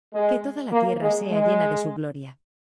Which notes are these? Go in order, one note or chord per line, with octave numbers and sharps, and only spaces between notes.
G#3
A#3
G#3
G#3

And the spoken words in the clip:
Que toda la tierra sea llena de su gloria.